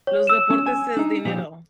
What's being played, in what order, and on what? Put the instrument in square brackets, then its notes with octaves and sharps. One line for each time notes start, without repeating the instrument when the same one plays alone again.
[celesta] C#5
E6 E7
[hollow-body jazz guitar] C#4
G#5
D4 D#4
A#2 F3 G4